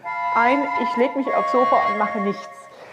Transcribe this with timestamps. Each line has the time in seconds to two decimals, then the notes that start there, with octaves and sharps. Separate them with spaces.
0.04 F5 A5 B5
1.26 C#5 D#5 F5 C#6